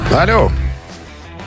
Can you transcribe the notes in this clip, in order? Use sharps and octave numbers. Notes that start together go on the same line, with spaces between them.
G1 C2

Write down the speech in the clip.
Алло.